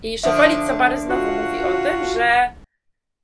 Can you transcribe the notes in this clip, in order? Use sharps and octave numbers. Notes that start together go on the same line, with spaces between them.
D3 F3 D4 E5
F4 F#4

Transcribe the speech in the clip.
I Szefalit Sabary znowu mówi o tym, że